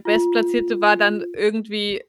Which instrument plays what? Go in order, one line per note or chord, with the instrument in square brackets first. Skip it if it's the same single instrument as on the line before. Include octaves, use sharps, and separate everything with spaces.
[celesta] F4